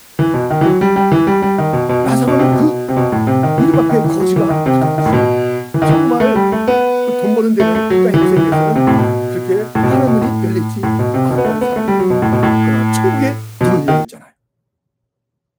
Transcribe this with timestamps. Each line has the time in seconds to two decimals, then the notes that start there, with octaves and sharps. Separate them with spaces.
0.19 E3
0.34 B2
0.50 D#3
0.61 E3
0.65 F#3
0.81 G3
0.96 G3
1.12 E3
1.27 G3
1.42 G3
1.58 D#3
1.73 B2
1.89 B2
2.04 C3
2.28 B2
2.39 C3
2.52 B2
2.88 C3
2.97 B2
3.12 A2
3.27 C3
3.43 D#3
3.58 E3
3.74 E3
3.89 D#3
4.04 E3
4.20 F#3
4.36 E3
4.50 D#3
4.66 C3
4.81 D#3
4.98 D#3
5.06 A2
5.13 B2
5.74 E3
5.82 D#3
5.89 E3
6.20 A3
6.35 G3
6.52 A3
6.68 B3
7.60 A3
7.75 A3
7.90 F#3
8.14 E3
8.22 F#3
8.36 E3
8.52 D#3
8.76 C3
8.87 A2
8.99 B2
9.75 A2
9.83 B2
9.90 C3
10.07 B2
10.21 A2
10.83 A2
10.99 B2
11.14 C3
11.30 B2
11.38 B3
11.45 A3
11.61 B3
11.76 A3
11.88 G3
11.99 F#3
12.10 B2
12.22 A2
12.32 B2
12.43 A2
13.61 B2
13.88 D#3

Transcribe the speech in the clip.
나사로는 그 이름 앞에 거지가 붙었듯이 정말 그 돈 버는 데는 이 땅의 것에 대해서는 그렇게 환한 눈이 열려있지 않았던 사람입니다. 그러나 천국에 눈은 열렸잖아요.